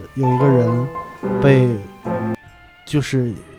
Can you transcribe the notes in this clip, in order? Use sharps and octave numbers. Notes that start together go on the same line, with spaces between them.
A5
B5
E3 B3 C6
C6
C6
B2 G3 B3
A2 F3 C4